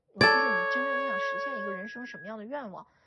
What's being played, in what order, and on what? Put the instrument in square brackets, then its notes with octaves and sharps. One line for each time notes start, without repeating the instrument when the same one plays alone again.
[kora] A4 D5 [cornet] C#5 [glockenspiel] G#6